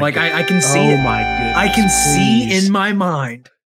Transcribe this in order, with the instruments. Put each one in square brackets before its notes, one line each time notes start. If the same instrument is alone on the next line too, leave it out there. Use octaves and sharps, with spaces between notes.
[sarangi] G4 [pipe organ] G5 A6
[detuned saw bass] A1 [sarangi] F#5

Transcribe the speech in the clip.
like God. I, I can see oh it. my goodness! I can see in my mind